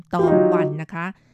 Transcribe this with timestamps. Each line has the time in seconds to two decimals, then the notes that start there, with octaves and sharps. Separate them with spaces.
0.19 G4
0.23 F4
0.28 D#4
0.32 F#3